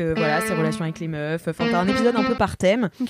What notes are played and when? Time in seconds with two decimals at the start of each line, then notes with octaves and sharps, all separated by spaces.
0.17 A3
1.61 A#3
1.88 C4
2.18 C4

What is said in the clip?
voilà, ses relations avec les meufs. Enfin, t'as un épisode un peu par thème.